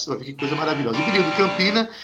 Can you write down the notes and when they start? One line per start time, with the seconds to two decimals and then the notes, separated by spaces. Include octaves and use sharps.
0.39 B2 E3
0.94 F3 G3 D4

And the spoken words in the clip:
você vai ver que coisa maravilhosa. E Bilhão Campina,